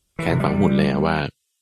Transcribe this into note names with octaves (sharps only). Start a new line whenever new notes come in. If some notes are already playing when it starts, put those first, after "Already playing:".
E3
C3
G3